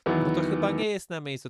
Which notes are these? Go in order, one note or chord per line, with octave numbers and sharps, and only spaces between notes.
E2 D#3 F#3 B3 E4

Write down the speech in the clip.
no to chyba nie jest na miejscu.